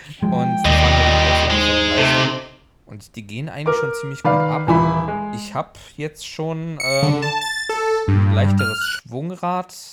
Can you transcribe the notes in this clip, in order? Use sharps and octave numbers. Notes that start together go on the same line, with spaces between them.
F3 G#3 G5
D#2 A#2 G3 D#5
G#3 D#4 C5
C3 A3
A#4 D6
D#3 B4 D5 F5
D#1 E3 E4 B5
G#3
C#7
D3
A5
A6
A4
G2
F6
F#6